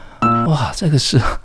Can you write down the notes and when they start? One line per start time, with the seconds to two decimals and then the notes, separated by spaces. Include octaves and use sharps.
0.22 A#2 E6